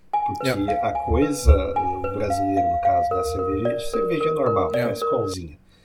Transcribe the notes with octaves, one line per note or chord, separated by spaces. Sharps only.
G#5
B4
F5
G#5
B4
B4
G#5
B4
F5
F5
F5
A#4
A#4
D5
A#4
A#4
A#4
D5
A#4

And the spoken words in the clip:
Porque É. a coisa, o brasileiro no caso, né, a cerveja, cerveja normal, É. é. a escolzinha.